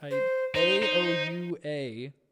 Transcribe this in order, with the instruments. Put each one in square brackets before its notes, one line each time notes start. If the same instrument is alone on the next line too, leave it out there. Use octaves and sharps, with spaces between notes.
[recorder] C5
[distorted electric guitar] D#4 [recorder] C5
[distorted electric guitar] D#4